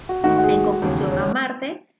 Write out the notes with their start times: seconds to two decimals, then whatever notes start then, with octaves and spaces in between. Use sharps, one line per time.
0.09 F#4
0.23 G#2 D#3 A3 D#4 F#4
0.38 F#4
0.43 G#4
0.82 E1 D#2 C#3
1.12 C#5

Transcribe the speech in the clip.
en conjunción a Marte